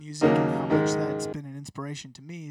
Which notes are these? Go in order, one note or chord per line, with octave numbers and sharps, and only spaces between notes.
D#2 C#3 F#3 A#3 D#4
G#2 D#3 G#3